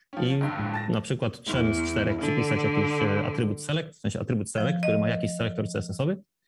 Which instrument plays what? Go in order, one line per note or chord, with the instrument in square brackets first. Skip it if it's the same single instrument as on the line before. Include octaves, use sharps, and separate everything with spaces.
[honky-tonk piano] F3 C#4
A#1 G2 D3
[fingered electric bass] A2 G#3
[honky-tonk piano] A5 A6 A#6
[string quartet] E2
D3
[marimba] F3
D#5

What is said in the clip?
I na przykład trzem z czterech przypisać jakiś e, atrybut select, w sensie atrybut select, który ma jakiś selektor CSS-owy.